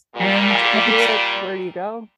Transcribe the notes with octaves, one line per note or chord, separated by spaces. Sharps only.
A#2 G3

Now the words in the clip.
and How do you do it? Where do you go?